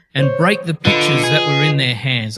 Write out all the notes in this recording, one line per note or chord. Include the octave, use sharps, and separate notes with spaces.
C5 C#5
D3 F4 B4 D#5
G#4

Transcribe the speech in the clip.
and break the pitchers that were in their hands.